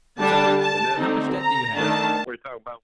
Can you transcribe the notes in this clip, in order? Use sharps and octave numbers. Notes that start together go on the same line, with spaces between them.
D3 G3 D4 A5
A5
D3 A3 C4 D#4
A#5
D#3 A3 D4 A5